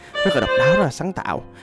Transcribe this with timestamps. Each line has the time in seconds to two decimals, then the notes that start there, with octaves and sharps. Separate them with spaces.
0.15 D5
0.46 C5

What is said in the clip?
rất là độc đáo rất là sáng tạo.